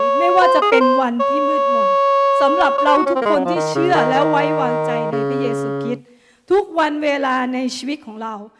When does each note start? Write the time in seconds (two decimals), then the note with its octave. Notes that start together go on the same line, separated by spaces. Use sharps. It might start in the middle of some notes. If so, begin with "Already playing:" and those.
Already playing: C#5
0.41 C5
0.62 G#4
0.71 A#4
0.80 C5
1.20 C#5
2.78 C#5
2.86 C5
2.96 F#4
3.06 C#4
3.15 C4
3.21 A#3
3.25 G#3
3.35 F#3
3.45 F3
3.55 D#3
3.75 C#3
3.94 D#3
4.14 D#3
5.12 C#3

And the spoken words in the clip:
ไม่ว่าจะเป็นวันที่มืดมนสำหรับเราทุกคนที่เชื่อและไว้วางใจในพระเยซูคริสต์ทุกวันเวลาในชีวิตของเรา